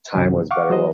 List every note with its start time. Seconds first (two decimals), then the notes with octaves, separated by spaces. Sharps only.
0.15 C2 F#2 D#3 F#3
0.51 F5 F#5 C#6 D6
0.70 F#3 C5 D#5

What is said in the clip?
time was better well